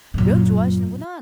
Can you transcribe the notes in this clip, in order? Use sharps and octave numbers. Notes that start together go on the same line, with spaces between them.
F#2 A#2